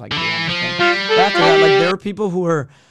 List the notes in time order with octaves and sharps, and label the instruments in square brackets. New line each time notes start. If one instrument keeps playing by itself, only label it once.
[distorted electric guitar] D3
E3
F3
[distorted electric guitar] G3 [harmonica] F4
[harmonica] A4
F4
D4 G4